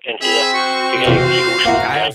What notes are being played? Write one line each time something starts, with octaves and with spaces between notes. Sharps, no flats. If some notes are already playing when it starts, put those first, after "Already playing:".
C4 G#4 E5 B5
F#4 C5 C#6
E2 B2 D#4 F5
A#3 E4 F#5 A#5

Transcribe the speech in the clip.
den hedder. Det kan ja. jeg ikke lige huske. Der er, jeg er